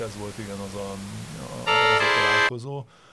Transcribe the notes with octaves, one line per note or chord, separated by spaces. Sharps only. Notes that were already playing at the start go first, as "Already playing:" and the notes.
A4 D5 F5 A#5
E4 G#4 C5 D5 A5 G6